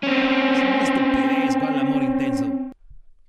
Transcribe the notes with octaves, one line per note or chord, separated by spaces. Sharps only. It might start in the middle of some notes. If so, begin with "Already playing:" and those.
C4 C#4